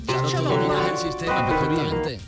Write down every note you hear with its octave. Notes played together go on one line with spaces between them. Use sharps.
C3
D3 F#3 G3
F4 F#4 C#5 D5
C4 F#4 B4 D#5
D#3 B4
A#3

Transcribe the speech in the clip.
Tú dominas cual- el sistema bien. perfectamente.